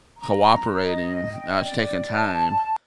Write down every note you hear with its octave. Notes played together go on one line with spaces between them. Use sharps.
A#5
D#5
G5
D5
A5